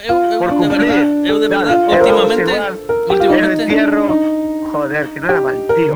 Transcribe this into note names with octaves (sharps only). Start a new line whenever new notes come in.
F4
D4
D4
D4
A4
F4
C5
A#4
A4
A#4
G4
F4
D#4
D4
D#4
G4
A#4